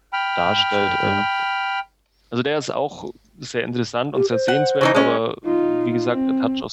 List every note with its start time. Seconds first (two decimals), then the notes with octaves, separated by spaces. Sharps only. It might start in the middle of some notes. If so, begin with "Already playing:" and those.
0.13 G5 B5 F6
4.15 G4
4.31 C5
4.48 F#5
4.81 C#3 E3 D#4
4.94 G#3 C#4
5.45 D#4 F4
6.10 C4